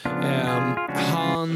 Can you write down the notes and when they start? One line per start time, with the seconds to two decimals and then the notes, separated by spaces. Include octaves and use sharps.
0.05 C#3 F3 B3 D4 F4
0.47 F4 G#4
0.77 F4
0.88 C#3 F3 G#3 C#4 D4 F#4
1.16 F4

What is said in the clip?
Ehm, han...